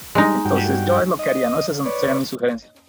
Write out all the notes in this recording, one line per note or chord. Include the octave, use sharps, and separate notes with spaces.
G3 G#3 D#4
G2 F#4 G5
D#5
B4 C#5 D5